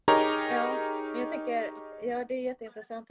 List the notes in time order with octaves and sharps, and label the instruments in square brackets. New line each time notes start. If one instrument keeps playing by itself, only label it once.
[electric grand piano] D#4 G4 G#4 A#4 C#5 A#5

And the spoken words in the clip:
ja, men jag tänker, ja det är jätteintressant.